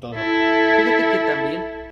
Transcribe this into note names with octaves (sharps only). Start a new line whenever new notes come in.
E4 A4